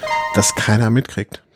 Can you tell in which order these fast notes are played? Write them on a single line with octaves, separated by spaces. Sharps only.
D#5 C6 A#5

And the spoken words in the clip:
dass keiner mitkriegt.